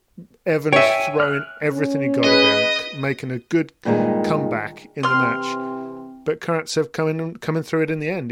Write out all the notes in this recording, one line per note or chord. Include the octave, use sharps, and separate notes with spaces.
C#5 E5 G5 G#5
F6 F#6
C#4
G#4 B4 D#5
G2 A#2 D#3 G#3 A#5
C3 E3 C4 C6 F6